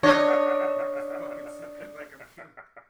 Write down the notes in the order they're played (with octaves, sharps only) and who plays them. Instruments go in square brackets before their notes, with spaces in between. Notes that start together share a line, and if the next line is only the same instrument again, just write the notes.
[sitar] D4 C#5 D#5